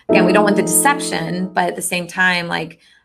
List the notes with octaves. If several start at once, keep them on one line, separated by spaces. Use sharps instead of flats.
F3 A3 D#4 G#4 A4 E5